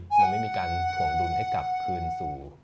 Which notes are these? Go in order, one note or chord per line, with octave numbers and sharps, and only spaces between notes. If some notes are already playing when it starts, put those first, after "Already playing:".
G#5
F#5